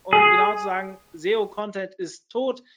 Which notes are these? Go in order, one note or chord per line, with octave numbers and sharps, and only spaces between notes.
G#4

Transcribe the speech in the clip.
Um genau zu sagen, SEO Content ist tot.